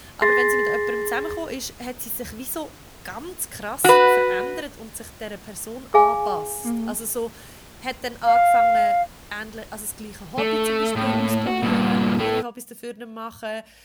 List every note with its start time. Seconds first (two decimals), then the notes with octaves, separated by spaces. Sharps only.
0.22 G#4 C6 A6 A#6 C7
3.84 F#4 B4
5.94 G#4 F5 G#5
8.24 F5
10.38 A3
10.96 A2
11.47 F#4
11.63 G2 A#2
12.19 A2 A3